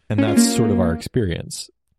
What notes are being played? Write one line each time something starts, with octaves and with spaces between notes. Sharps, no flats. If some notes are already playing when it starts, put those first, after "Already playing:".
C#4
F4
A#3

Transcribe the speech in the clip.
And that's sort of our experience.